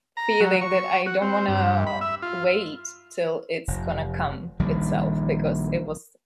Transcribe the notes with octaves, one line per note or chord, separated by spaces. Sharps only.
A#5
F#3
C#6
F#4
C4
G2
B5
E5
F4
F1
A#1 D#3 G3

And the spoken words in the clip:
feeling that I don't want to wait till it's gonna come itself because it was